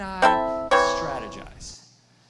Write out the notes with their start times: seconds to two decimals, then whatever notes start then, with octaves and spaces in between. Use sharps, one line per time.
0.22 C4 E4 A4 E5
0.71 E3 C4 C#5